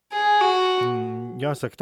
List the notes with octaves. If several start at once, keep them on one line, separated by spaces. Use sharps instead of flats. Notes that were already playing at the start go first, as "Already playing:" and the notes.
G#4
F#4